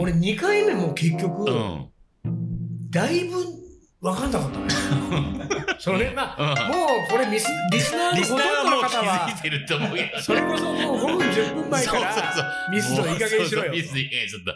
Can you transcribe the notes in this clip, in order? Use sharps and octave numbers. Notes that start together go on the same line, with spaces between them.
F#2 G#4
F#2 F4
A#2 E3 F3
G2 B3 C#4
F5
F#4
A#5
G4
G#5
F5
D5
A#3
F6
A4
C#6
D5
F1 D#4 F4 D5
D3 C#4 G#4
C#5 F#5